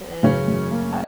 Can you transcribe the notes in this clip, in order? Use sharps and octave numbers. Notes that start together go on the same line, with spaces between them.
F#2 C#3 C#4
F#2
A#3